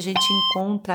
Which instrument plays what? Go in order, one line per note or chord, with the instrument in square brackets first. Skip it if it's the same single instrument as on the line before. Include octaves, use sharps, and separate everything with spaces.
[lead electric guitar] C6